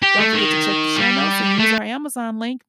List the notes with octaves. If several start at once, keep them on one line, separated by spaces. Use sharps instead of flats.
G4
A3
D#3
G3
A3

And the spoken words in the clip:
Don't forget to check the show notes and use our Amazon link.